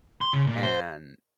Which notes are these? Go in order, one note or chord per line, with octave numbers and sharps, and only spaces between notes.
C6
C#3
A#2
C5